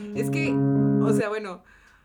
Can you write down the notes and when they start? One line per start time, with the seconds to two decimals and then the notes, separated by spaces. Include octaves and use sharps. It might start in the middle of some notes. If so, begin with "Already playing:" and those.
Already playing: G#3
0.15 C#3
0.45 C#3
0.75 G#3
1.05 G#3